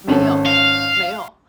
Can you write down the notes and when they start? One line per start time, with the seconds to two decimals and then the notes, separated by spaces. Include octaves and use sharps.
0.08 G#1 C#4 A4
0.45 F5